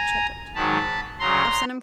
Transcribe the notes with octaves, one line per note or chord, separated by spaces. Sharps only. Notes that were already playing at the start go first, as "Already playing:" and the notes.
Already playing: G#5 A#5
G#2 D#3 F#3 A5 B5
D2 C#3 F#3 A#5 C6